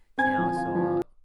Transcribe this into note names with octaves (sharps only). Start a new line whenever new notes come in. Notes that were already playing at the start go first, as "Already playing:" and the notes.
C4 G#5 G#6
F3
F4
F3